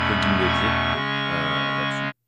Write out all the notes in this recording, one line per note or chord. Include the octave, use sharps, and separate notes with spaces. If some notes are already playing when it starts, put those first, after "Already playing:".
Already playing: E2 B2 A3 C#4 B5
C#6
C#3 G#3 C#4